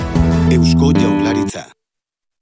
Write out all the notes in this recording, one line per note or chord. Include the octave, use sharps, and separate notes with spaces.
E2
G2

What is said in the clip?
Eusko Jaurlaritza.